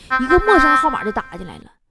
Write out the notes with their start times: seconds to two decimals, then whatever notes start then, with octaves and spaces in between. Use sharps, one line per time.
0.11 C4
0.30 C4
0.47 C4